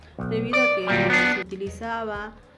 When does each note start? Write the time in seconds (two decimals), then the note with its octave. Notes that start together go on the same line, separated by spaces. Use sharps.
0.19 B1
0.53 D5
0.88 D2 A#2 G3
1.10 B3 D4